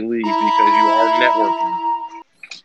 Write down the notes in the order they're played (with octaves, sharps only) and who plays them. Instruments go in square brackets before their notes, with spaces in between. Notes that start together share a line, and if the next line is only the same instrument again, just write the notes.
[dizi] E4 [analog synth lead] A#5